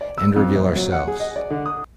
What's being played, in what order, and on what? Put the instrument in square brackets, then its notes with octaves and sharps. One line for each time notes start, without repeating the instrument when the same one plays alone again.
[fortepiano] D5
E6
F2
A#1
F#3
F#5
G#4
D#5
D5
D3
D#6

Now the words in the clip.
and to reveal ourselves.